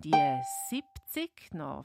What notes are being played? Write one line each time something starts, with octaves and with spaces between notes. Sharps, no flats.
G5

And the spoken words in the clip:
die 70, noch